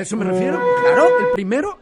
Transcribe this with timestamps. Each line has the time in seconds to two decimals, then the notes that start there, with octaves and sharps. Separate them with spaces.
0.17 F#3
0.54 B4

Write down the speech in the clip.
eso me refiero? Claro. El primero